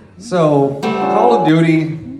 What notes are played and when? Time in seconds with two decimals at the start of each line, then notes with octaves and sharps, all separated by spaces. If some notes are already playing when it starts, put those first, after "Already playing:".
0.83 G3 A3 C4 F#5
1.01 C#4 D4 F4
1.32 F#5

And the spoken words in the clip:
So, Call of Duty,